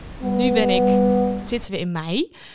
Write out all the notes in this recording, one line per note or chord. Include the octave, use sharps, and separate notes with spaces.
G3 B3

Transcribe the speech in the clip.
nu ben ik zitten we in mei.